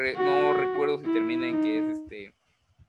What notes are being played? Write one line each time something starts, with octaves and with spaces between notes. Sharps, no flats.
F#4
E4
D#4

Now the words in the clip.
no, recuerdo si termina en que es este